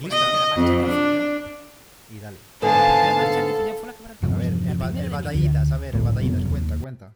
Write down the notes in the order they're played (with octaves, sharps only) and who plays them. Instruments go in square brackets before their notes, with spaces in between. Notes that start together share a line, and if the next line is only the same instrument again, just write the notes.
[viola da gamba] D#5
F2
D4
[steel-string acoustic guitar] G#2 D3 B3 [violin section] F5 A5 [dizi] G#5
[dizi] A4
[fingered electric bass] E2 G2 C3 F3
D2
G1 C#2 A2 A3
F1 C3 F#3 B3
D#2